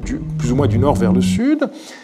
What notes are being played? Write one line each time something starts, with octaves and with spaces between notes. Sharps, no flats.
D#3
C#3
G#2
F#2
F#2